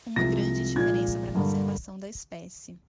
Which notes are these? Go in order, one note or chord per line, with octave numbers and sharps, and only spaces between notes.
C2 C3 F3 G#3 A#6
A#2 F3 G#3 G#6
G2 D3 G3 A#3